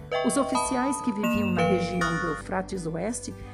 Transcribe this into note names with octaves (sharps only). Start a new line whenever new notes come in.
B4 D#5 E5 G5 C#6
A5 B5 D#6
A#3 E7 F7
F3 B4 F5 D7
C#6 D#6 F6 F#6 A6 A#6